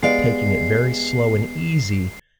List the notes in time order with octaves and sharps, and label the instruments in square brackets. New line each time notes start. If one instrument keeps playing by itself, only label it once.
[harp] G#3 D7 [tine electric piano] B3 [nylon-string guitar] G4 D5 F5 [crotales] C7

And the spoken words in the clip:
taking it very slow and easy